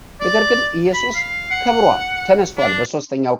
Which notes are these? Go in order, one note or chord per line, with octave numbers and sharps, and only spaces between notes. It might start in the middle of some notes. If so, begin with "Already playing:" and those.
D5
B5
F5
F#5
D4